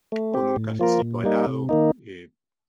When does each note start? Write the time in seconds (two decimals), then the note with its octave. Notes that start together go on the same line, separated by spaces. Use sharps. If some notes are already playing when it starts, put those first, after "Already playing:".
0.12 A3
0.34 C4 G4
0.56 A2
0.79 F3 A#3 F4 A#4
1.02 A#2
1.24 G3 A#3 D#4
1.47 C3
1.69 D#3 A#3 D#4